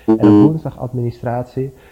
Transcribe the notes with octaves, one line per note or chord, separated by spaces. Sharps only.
A2
G#2